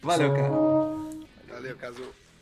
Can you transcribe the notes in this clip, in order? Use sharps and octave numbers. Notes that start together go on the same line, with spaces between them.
C#3
D#4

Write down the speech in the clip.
Valeu, cara. Valeu, Caso.